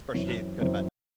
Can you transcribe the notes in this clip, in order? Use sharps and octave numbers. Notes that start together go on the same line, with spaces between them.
F#2 E3 C4 C#5
F#2 E3 C4 C5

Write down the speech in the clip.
Brush your teeth. Go to bed.